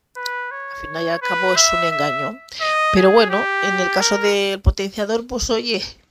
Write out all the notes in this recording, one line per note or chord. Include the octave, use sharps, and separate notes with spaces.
B4
C#5
B4
E5
E5
D#5
G#4
G4
A#4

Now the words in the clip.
Al final y al cabo es un engaño. Pero bueno, en el caso del potenciador, pues oye,